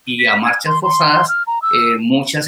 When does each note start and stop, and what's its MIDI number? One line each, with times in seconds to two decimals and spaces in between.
0.19 0.38 95
0.45 0.58 92
0.66 0.79 84
0.83 1.28 84
1.29 1.43 89
1.47 1.62 82
1.62 1.93 88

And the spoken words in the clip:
y a marchas forzadas, eh, muchas